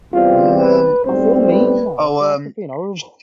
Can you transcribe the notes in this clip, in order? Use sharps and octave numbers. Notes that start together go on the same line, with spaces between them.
E2 C3 G3 C4 F4
B4
B1 A2 G3 C4 C5
B4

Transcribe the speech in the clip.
Um. I feel mean now. Oh, I feel like um, I'm being horrible.